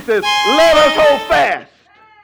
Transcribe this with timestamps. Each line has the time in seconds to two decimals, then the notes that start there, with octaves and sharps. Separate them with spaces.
0.23 G#5 C6
0.72 D#4 D#5
1.01 A4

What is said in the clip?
says, Let us hold fast